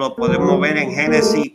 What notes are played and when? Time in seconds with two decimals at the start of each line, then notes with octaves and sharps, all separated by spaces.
0.18 A#3
0.28 F3
0.38 F#3
0.47 G#3
1.07 A#3
1.14 A3
1.23 G#3